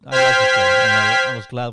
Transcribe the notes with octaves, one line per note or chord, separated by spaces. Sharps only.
C5 G5 F6 G#6 B6